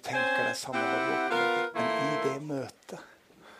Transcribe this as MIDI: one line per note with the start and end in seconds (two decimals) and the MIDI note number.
0.13 0.51 60
0.13 0.51 61
0.13 0.51 72
0.13 0.51 80
0.73 1.29 60
0.73 1.29 64
0.73 1.29 67
0.73 1.29 78
1.30 1.64 59
1.30 1.64 65
1.30 1.64 70
1.30 1.64 71
1.30 1.64 77
1.74 2.33 46
1.74 2.33 52
1.74 2.33 57
1.74 2.33 58
1.74 2.33 64
1.74 2.33 84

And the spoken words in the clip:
tenker, det er samme hva du opplever. Men i det møtet